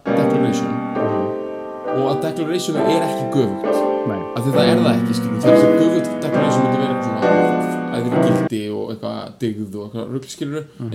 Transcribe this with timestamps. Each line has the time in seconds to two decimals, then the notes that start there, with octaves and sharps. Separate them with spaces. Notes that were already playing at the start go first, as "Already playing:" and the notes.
0.06 B2 G3 A#3 C#4
0.95 A3 C4 D#4 G4
1.84 B3 D#4 G4
2.75 G3 C4 E4 A4
3.64 A3 D4 G4 C5
4.53 A#2 F#3 B3
5.43 E3 G#3 B3 D#4
6.32 B2 G3 C4
7.22 F3 G#3 B3 D4 F#4
8.12 C3 D#3 F#3 B3 E4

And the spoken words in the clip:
declaration Mhm. og að declarationið er ekki göfugt af því það er það ekki skilur það er að segja göfugt declaration myndi vera eitthvað svona æðri gildi og eitthvað digð og eitthvað rugl skilur Mhm.